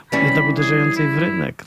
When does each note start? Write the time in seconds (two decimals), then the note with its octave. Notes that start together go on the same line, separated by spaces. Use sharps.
0.12 E3 G3 C#4 B5
0.57 G#4
0.96 E4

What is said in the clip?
jednak uderzającej w rynek.